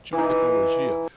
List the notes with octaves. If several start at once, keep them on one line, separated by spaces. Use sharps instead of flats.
E3
D#4
E3